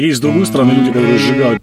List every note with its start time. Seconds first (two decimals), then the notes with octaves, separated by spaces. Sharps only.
0.22 A2 A3
0.59 B2 B3
0.96 C#3 C#4